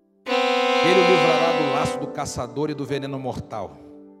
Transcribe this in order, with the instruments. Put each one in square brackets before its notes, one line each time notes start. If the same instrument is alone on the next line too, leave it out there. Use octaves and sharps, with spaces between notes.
[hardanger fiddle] B3 C4